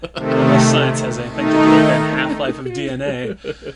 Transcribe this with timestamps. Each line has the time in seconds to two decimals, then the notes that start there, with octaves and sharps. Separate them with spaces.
0.15 C3 D#3 A3
1.34 D#3 A3 D#4